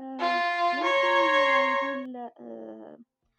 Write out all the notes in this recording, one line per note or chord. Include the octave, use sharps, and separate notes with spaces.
F4
C#5 A#5 C6